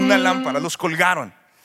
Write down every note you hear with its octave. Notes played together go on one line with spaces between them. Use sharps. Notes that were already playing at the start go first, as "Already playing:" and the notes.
Already playing: C4